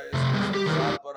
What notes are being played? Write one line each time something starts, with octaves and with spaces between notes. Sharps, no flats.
C3 A3
G3 G#3 B3
G4
D#3 E3 G3 D#4 A#4 B4
A3 D4 D#4 F4 G4